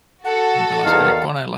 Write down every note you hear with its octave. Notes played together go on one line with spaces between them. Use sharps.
F#4 A4 F#5 A5
E2 D#3 F5